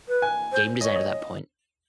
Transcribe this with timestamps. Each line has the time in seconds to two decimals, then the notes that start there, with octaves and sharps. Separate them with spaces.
0.08 B4
0.22 G#5
0.52 C5
0.81 C#5 D#5
0.96 D#5